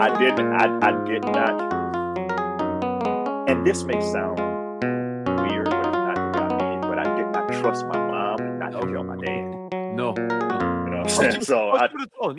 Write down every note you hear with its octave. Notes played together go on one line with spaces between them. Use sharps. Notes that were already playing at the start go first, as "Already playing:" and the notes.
Already playing: G#3
F#4
G#4
D#4
A#2 F4
F4
G#2 F4
G#3 B3
C#4
D#4
F4
F2 F#4
F4
F#3
A#4
G#4
F#2 D#4
B3
A#3
G#3 B3
C#4
F2
G#3
G#3 F4
B2
F#2 C#4
F4
D#4
D#4
F#3 F4
D#4
F4
F#2 F#4
F4
D#4
B3
F#3 C#4
D#4
G#3 F4
G#4
B2
F#4
G#3 F4
B2
F#2
F#3
F#3
A#2
A#4
G#4
F#4
F2 F4
G#3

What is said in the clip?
I didn't I I did not." And this may sound weird, but it's not the way I mean it. But I did not trust my mom not to tell my dad. no, no. You know what Oh, I'm she saying? would- So oh, I, she would have told him.